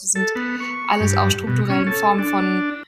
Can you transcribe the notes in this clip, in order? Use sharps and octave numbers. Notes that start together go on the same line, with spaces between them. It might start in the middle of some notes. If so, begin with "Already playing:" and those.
A4
B3
C#6
G2
B2
C#4
A4
D4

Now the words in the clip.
Das sind alles auch strukturellen Formen von